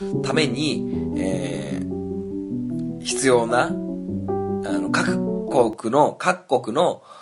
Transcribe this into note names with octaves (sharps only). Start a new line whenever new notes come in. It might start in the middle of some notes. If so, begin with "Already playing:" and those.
Already playing: G3
C#3
B3
B2
G3
E2
D4
C#3
G3
F#2
G4
G3
D4
B2
E3
B3
F#4
E3
E4
F#3
C#4
G2
G4
G3
D4
B2
F#3
A3
E4